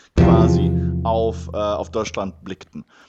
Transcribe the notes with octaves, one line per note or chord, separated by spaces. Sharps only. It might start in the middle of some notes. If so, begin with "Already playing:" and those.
E2 C3 F3